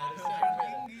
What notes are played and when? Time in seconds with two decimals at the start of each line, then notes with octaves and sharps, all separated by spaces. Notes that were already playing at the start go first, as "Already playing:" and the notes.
Already playing: B5
0.25 G#5
0.42 F#5
0.60 G#5